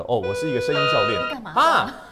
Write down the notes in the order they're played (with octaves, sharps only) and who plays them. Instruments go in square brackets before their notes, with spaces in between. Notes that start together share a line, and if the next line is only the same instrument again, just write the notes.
[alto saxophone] B4
[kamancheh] D#5 F6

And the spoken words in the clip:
哦，我是一个声音教练。干嘛啊？